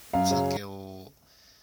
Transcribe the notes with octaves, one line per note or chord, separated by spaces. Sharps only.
F#2 F5
C#3 F#3 C#4